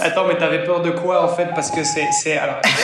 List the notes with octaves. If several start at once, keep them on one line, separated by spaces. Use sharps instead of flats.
E5
B4
C5
D5
C5
F5
G#5
G#5
G#5
G#5